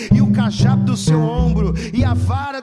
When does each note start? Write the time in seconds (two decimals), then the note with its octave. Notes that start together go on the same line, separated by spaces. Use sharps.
0.11 A2 C3 G3 G#3
0.59 A2 C3 G3
1.07 D#3
1.38 C2 E3
1.98 F#2 A2 B3